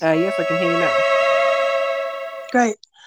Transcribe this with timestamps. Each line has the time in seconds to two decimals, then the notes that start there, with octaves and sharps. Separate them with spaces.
0.12 C#5 E5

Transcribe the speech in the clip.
uh yes i can hear you now Great.